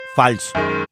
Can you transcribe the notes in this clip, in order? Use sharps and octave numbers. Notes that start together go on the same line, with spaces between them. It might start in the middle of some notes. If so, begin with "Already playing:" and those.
Already playing: C5
F#2 D#3 G#3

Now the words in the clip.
Falso.